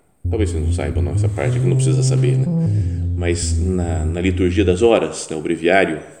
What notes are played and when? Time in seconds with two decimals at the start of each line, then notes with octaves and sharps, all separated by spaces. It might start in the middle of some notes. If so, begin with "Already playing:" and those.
0.24 F2
0.39 F2
0.54 E2
0.70 F2
0.85 E2
0.95 E2
1.00 F2
1.14 G#2
1.45 B2
1.61 C3
2.46 F3
2.52 E3
2.66 G#2
2.81 F2
3.42 E2
3.64 F2
3.88 F2
3.98 E2
4.08 F2